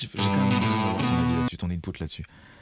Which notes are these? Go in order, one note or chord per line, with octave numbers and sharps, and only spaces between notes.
G2
B2
A2
C#3
B2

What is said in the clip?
j'ai quand même besoin d'avoir ton avis là-dessus, ton input là-dessus.